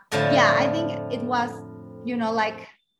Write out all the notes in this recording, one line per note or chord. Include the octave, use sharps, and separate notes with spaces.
F2 A2 D3 F3 A3 A5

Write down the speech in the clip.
yeah, I think it was, you know, like